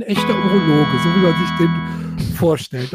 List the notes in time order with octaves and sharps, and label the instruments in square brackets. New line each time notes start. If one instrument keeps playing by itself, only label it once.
[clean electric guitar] E2 G#3 B4 [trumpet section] E4 F#4 C#6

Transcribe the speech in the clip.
echter Urologe, so wie man sich den vorstellt.